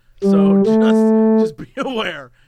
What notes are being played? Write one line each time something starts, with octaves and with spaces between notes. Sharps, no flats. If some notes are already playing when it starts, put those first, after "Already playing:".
G3
A3